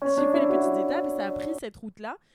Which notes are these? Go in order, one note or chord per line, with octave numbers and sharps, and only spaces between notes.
C#4
D4
E4
F#4